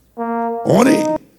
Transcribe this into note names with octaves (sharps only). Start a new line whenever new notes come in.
A#3
D#4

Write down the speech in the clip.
Ore.